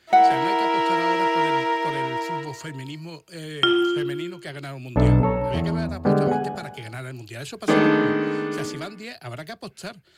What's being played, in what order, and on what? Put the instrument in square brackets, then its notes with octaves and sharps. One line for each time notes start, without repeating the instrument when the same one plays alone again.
[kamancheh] E4 A#4 [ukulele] F#5
[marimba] F4
[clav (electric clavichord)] B1 D4 A4 E5 A5
A4 C#5 A#5
E2
D3 G3 G#3 B3
F#5 G#5
[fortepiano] D#3 G#3 A3 B3 D4